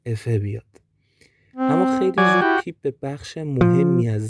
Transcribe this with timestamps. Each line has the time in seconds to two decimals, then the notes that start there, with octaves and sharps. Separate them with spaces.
1.56 C4
2.18 F#3 D5 G#5
2.41 E4 F#4 G4
3.61 F3